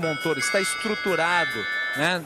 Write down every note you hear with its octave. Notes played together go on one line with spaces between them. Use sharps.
E6 F#6 C#7
D6 F#6 G#6 C7 C#7
G6 A6 C#7 G7